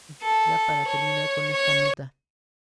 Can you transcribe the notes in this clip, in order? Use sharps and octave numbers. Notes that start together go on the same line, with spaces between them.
A4
C#5
C#5